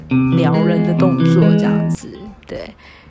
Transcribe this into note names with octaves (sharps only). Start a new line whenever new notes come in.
C3
E3
G#3
E2
C3
E3
G#3
E2